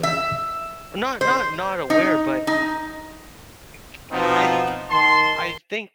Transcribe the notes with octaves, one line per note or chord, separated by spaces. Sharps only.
E5
C5
D#4
D#4
B2 F3 B3 C4 D#4
D#3 A5 C6